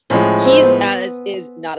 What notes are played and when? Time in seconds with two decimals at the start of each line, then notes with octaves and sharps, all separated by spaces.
0.10 A2 F3 G#3 C#4
0.45 C4
0.63 B3